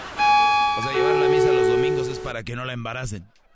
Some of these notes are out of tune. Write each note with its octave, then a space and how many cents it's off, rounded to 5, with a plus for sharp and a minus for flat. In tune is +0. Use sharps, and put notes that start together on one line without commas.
G#5 +0 D6 -45
F#4 +20 A4 -5